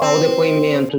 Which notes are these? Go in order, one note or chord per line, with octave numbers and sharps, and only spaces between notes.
C4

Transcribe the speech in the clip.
ao depoimento